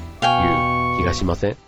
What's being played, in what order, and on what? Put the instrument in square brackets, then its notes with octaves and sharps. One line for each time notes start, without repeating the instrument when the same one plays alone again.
[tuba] B2 [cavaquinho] F5 G5 G#5 [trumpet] C#6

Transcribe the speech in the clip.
ていう気がしません？